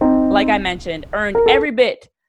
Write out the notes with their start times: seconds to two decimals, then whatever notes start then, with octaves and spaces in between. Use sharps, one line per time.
0.01 C4 D#4
1.35 A#4
1.46 A4